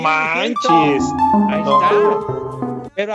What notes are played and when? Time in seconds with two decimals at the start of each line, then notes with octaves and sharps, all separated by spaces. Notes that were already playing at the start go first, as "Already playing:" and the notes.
0.56 D6
0.69 G#5
0.83 D3
0.99 F2
1.19 A5
1.33 G#3
1.52 D#5
1.71 C6
1.91 G#4
2.05 A4
2.29 C3
2.62 B3